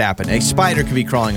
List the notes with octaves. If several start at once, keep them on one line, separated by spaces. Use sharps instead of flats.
A2 C#3 A3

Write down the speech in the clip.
happen. A spider could be crawling